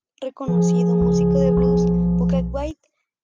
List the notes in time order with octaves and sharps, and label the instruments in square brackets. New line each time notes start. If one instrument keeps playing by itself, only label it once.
[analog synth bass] F3 [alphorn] G#4
[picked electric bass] C#2
B1